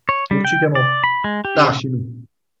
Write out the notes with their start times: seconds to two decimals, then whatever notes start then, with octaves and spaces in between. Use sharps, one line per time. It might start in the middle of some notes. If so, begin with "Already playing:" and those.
0.09 C#5
0.31 G3
0.45 G5
0.75 D5
1.04 B5
1.24 G#3
1.45 G4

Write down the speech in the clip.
Určitě mohl. Tak.